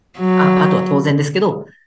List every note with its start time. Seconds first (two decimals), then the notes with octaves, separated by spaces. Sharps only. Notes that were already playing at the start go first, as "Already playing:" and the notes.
0.19 F#3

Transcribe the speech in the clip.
あ、あとは当然ですけど、